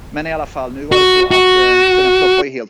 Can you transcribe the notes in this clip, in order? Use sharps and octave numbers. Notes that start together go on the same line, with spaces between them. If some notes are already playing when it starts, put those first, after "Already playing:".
F#4
F#4